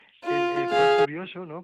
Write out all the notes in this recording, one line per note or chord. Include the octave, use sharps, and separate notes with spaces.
F4
G#4 F5